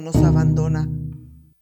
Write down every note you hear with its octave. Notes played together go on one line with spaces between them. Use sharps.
D2 B2 D#3